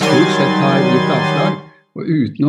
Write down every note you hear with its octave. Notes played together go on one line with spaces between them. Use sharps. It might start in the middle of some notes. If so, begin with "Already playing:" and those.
D#3 F#3 G3 G#5 C6 A6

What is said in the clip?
stort sett har gitt avslag, og uten